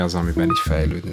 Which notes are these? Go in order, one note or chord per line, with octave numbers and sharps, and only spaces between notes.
C#2
E4
D#6
D2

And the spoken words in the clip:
az, amiben így fejlődni